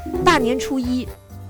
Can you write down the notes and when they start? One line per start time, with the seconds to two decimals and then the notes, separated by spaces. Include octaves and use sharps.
0.06 D#4
0.13 F#4
0.21 E3
0.29 G4
0.37 A4